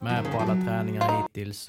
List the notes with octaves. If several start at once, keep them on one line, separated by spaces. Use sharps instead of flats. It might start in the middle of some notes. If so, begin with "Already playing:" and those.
Already playing: C4
F3
D#3
C#3
D#3
F3
F#3
F4
D#4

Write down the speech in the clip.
med på alla träningar hittills